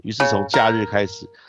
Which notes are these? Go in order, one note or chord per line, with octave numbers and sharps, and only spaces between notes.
C#3
A#4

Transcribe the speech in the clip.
于是从假日开始，